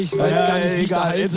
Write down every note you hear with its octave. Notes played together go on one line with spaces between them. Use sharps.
G4
G#4
E5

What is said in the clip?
Ich weiß Ja, gar nicht, wie ich da egal, heiße.